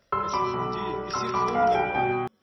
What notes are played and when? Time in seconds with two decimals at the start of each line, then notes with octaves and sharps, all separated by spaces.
0.12 G3 C6 E6
0.33 B2 B5 D6
0.54 B1
0.73 B1
0.94 G3
1.14 B2 C6 E6
1.34 B1 B5 D6
1.55 B1 F5
1.75 G3 G5
1.95 B2 G5